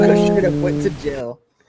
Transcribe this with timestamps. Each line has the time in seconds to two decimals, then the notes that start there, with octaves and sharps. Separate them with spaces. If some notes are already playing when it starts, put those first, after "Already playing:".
Already playing: F3 G#3
0.42 D3